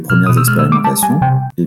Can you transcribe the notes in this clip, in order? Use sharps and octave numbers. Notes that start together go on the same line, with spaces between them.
B2 F6
B2 D#6
E6
G#3 F6
E6
G#3
D6
G3 A5
G3 G#5
C3 G5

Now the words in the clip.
premières expérimentations. Et